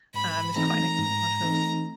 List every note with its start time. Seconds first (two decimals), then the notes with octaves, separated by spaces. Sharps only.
0.14 G#2 B5
0.56 E3 A3 C4 D#4 A#5
0.98 G#2
1.41 E3 A3 C4 D#4